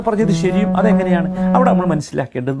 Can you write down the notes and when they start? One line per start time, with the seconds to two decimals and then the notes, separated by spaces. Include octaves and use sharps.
0.20 E3
0.47 F#3
0.76 F#3
1.33 F#3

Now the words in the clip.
പറഞ്ഞത് ശരിയും. അതെങ്ങനെയാണ്? അവിടെ നമ്മൾ മനസ്സിലാക്കേണ്ടത്